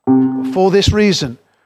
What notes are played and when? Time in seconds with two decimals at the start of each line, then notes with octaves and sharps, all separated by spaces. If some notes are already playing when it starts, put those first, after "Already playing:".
0.07 C3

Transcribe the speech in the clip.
For this reason,